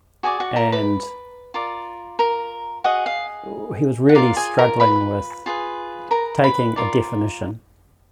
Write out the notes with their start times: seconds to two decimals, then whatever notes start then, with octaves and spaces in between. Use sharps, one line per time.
0.23 F#4 G#4 D5 G#5
0.40 F#4 F#5
0.56 A#4 A#5
0.72 B4 B5
1.54 F4 A#4 D5
2.19 A#4 A#5
2.84 F#4 G#4 D#5 F#5
3.06 F5
4.09 F#5
4.15 F4 A#4 D5 F5
4.36 G#4 G#5
4.59 A#4 A#5
4.80 B4 B5
5.46 F4 G#4 B4
6.11 A#4 A#5
6.44 B4 B5
6.76 F4 A#4 D5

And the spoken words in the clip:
and he was really struggling with taking a definition